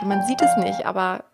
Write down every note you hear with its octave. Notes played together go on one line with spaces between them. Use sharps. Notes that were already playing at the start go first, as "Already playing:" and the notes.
Already playing: G#5
G5
F5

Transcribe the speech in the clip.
Man sieht es nicht, aber